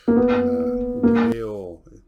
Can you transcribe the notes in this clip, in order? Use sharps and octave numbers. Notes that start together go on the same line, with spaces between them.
A#3
B3
A#3